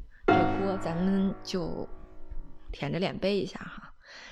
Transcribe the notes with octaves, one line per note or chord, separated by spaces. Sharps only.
G#1 G#2 F#4 F5